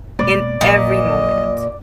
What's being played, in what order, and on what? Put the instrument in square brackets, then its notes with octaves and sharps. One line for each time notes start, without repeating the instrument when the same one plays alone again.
[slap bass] B2 G#3 A#3 [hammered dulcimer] D5
[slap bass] A#1 F#3 [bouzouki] A#2 [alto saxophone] D#5